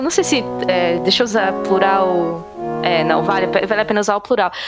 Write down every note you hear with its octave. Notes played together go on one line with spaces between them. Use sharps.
B2 F#3 B3
G#3 C#4 F#4 C#5
D#3 A#3 F4
D#3